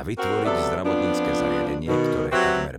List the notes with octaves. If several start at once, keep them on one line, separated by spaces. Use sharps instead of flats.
C4 F#4 A#4
C3 F#3 B3 A4 D5 E5
F2 F3 B3 D4
B2 D#3
F#3 C4 F#4 G4 B4 E5